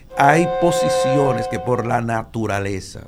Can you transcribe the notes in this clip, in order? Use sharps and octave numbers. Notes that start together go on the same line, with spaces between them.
C5 F#5